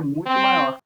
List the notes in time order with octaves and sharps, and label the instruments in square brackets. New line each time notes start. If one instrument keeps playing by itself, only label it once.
[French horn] C4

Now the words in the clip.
muito maior.